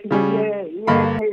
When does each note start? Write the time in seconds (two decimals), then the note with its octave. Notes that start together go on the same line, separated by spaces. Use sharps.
0.11 C#3 G3 C#4
0.87 G2 D3 A#3 B5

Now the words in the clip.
kan, jeg, jeg kan